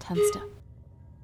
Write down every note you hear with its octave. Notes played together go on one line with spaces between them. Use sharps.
G#4